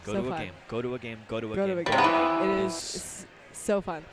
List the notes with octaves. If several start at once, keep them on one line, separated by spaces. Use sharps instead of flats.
G3
C3
B3
E3